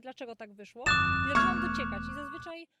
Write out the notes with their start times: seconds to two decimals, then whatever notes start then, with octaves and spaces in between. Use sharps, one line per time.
0.86 G1 F2 D6 D#6 F#6 A6 E7
1.35 E1 A3 B3 C#6 F6 G#6